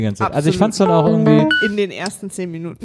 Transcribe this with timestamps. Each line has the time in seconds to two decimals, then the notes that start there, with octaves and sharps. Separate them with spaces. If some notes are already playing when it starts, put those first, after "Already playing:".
0.86 A4
1.07 A3
1.26 A3
1.39 D#4
1.51 F#6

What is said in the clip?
ganze Zeit. Also ich Absolut. fand es dann auch irgendwie, in den ersten zehn Minuten.